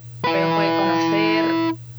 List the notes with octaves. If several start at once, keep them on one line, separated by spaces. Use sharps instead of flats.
E4 B4